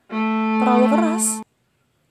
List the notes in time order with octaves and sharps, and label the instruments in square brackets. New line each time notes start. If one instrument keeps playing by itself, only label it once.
[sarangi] A3